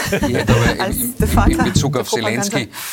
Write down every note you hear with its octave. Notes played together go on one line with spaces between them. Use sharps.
G2
A#2
D4
C4
D#2
F#1
E4
F#3
D3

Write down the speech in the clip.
Ich hätte aber in, in, in Bezug auf Zelensky